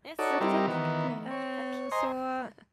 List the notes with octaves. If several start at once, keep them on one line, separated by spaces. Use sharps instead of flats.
D#4 F#4 A4 C#5 D5
G3 C4 D#4 E4 G4 A#4
D#3 E3 B3
C#5
C5 D#5 G#5 A#5 C6